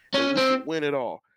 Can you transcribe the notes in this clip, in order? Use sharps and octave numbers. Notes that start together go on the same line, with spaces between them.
C#4
C4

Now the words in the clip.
and we should win it all.